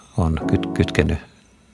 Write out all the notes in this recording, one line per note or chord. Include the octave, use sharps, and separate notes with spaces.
F#2 E3 A3 C#4 F#4